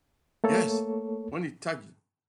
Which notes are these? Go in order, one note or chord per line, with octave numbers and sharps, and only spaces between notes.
A3 A#3 A4 C#5